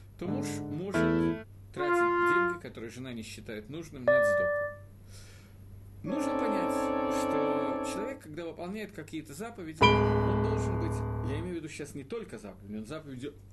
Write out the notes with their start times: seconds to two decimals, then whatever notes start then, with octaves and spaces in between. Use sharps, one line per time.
0.25 G#2 D3
0.94 E2 A3 E4 F6
1.78 F4
4.08 D5
6.09 C4 C#4 D#4 A4 C#5 D5
9.81 D1 G#3 B5 D7 G7